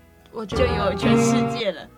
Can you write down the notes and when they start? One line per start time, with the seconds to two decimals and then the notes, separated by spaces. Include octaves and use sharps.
0.52 B1 E2 C#4 G4
1.02 A#2 C#3 A#3 C6 E6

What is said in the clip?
我觉得就有全世界了。